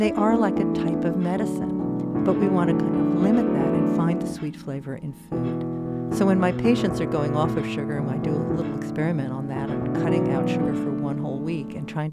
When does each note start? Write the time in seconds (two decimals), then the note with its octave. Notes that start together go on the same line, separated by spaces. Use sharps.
0.02 E4
0.11 D4
0.17 B3 E4
0.29 A3 D4
0.56 E3 A3
0.73 A3 D4
0.84 D4
0.91 B3 E4
1.08 A3 D4
1.35 D3 F#3
1.62 D3 F#3
1.79 B2 E3
2.15 A2 D3
2.35 A3
2.41 D3 F#3
2.67 E3 A3
2.93 A3 D4
3.20 B3 E4
3.34 A3 D4
3.47 F#3 B3
3.60 E3 A3
3.73 A3 D4
4.00 A3 D4
5.32 B2 E3
5.85 B2
6.11 A2
6.38 B2
6.51 B2
6.64 A2
6.77 B2
6.90 A2
7.17 B2
7.44 A2
7.96 B2 E3
8.23 B2 E3
8.49 A2 D3
9.56 A2
9.68 B2
9.81 A2 D3
9.94 B2 E3
10.07 D3 F#3
10.34 F#3 B3
10.60 A3 D4